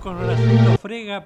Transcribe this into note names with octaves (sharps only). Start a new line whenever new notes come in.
A#2 A3 G4 A#4